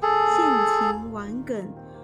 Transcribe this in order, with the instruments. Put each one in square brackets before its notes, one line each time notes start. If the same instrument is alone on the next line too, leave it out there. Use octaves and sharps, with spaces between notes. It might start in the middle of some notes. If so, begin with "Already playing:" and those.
[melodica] G#4 A4